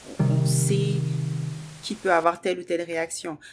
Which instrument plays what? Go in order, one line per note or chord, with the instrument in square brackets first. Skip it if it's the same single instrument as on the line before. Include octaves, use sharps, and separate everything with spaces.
[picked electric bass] C3 D#3 G3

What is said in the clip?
On, sait qu'il peut avoir telle ou telle réaction.